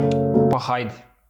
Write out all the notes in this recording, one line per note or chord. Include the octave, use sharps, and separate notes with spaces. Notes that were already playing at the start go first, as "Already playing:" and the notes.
Already playing: F#2 C#3 F#3 A3
C#3 F#3 A3